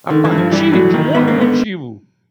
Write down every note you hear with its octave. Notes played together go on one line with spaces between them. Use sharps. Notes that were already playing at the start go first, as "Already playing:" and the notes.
D3 D#3
E3
G2
F3
E3 G3
A2 F#3
D#3
G#2 B3
A#3
D3
B3